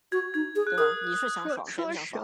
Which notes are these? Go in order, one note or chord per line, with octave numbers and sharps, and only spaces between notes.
F#4 G#6
D#4 G#6
G#4
F#6
A#4 D#6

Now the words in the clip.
对吧？你是想爽，谁说不想爽？